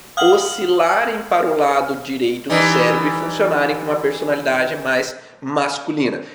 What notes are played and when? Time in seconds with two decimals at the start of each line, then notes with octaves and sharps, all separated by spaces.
0.17 F5 F#5 D6 D#6 F6 F#7
2.50 E3 G3 D#4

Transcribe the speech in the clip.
oscilarem para o lado direito do cérebro e funcionarem com uma personalidade mais masculina.